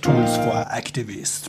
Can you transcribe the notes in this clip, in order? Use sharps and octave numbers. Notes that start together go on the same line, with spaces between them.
A#2 F3 A#3 D#4 F5
G5
F5
F5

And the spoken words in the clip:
Tools for Activists,